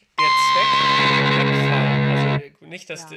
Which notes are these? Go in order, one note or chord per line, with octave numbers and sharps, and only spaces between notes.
C#2 C6